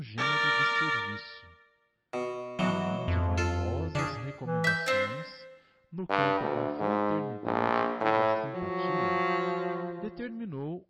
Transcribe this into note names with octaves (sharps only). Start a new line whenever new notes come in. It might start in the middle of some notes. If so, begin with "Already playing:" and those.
A#4 D5
B2
B2 E3 F#3
F2
F4 A4
C#3 D4 G#4
E3
E5 G6
C4 D4 C5
G2
D2
G#2
A#1
A2
F3 F#3